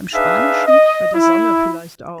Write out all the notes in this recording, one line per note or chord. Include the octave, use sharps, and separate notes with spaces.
D4 D#4 G#4 B4 E5 F5
D#5
E4